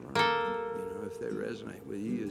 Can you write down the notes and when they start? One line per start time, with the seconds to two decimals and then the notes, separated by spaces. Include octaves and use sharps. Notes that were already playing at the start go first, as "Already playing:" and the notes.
0.15 A#3 A4